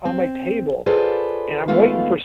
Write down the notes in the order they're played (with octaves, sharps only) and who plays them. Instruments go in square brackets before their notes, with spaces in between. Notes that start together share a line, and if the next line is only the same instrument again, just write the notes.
[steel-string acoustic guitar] C4
F4 G#4 A4 B4 C5 D5
D#2 G#3 A3 B3 F4 F5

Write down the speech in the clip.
on my table, and I'm waiting for